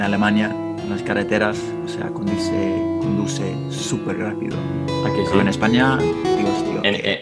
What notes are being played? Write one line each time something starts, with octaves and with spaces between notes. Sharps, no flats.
G#2 E3 E4
E2 B2 F4
A2 E3
F#2 D#3 E4
F#2 C#3 E3
F4
G#2 E3
F#2 C#3 E3
B4
E2 C#3 E3
A4
A2 E3 G#4
G4
F#4
F4
E4
A#3
G#3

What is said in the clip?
Alemania en las carreteras, o sea, conduce, conduce súper rápido. Aquí Pero en España, Dios, tío. Eh,